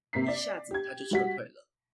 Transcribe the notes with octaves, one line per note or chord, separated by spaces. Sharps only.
C3 A#3 B6 C7
D5
G4 G#6
G3 F#4 B6